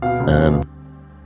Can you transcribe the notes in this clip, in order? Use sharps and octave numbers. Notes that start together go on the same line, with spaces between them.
B2 F5
C#2
B2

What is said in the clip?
Um,